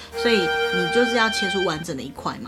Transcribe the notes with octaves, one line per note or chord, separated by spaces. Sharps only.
A#4 G5